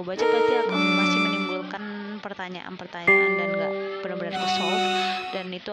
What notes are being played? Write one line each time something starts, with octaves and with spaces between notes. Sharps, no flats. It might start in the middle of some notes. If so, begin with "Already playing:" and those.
D#4 A4 A#4
F#3 D4 D6 E6
G3 D5 C7
F#4 F#5 D#6 E6